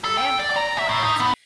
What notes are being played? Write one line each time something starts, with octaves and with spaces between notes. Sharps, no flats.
A4
G5
D5
A#5
E5
A2
D#4
B3